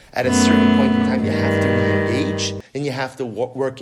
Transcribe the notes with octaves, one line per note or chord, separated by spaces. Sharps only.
F#2 A3 B3
G2 D#3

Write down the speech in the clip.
At a certain point in time, you have to re-engage and you have to work